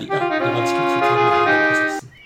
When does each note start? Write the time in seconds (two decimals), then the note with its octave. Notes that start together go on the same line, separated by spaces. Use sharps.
0.10 G4
0.20 F4
0.30 D#4
0.40 C#4 F4
1.01 F4 G#4
1.16 F4 G#4
1.31 F4 G#4
1.46 D#4 G4